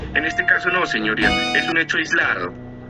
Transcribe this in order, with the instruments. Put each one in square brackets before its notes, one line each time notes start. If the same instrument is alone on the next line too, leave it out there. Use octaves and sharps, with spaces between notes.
[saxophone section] F5
[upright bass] B3 E4 [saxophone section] D#5 [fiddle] F#5 D#6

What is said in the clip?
En este caso no, señoría, es un hecho aislado